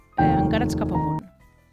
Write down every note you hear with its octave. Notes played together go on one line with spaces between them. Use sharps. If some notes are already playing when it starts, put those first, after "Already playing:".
F1 D#2 D#3 G5
D#3 A#5